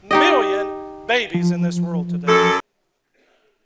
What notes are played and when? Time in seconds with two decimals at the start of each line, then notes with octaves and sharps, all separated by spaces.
0.11 D#4 G4 D#5
1.34 F3
2.28 F#2 A4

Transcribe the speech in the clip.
million babies in this world today.